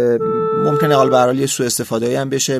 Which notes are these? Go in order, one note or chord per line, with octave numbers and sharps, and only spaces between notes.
A4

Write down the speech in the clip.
ممکنه حال به هر حال یه سوء استفاده هم بشه.